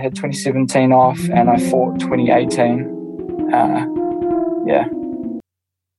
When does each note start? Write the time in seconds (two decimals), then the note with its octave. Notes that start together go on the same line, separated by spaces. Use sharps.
0.12 G3
1.03 E3
1.19 F3
1.34 F#3
1.44 C4
1.55 C4
1.95 C4
2.12 D#4
2.26 E4
2.37 A4
2.48 G#4
3.19 F#4
3.29 F4
3.39 D#4
3.65 D#4
3.96 F4
4.11 F4
4.22 F4
4.31 E4
4.72 D#4
4.82 D4
4.92 C4
5.03 C4
5.13 B3
5.23 A#3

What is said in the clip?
had 2017 off, and I fought 2018. Uh, yeah,